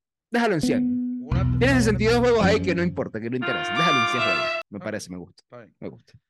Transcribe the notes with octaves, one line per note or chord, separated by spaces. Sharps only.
B3
B1 E2
F#2 F3
D#3 F4
D6
E5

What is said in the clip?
Déjalo en 100. Una, te- Tiene una buena 62 te- juegos ahí que no importa, que no interesan. Déjalo en 100 Ok, juegos. Me parece, me gusta, Está bien, me gusta.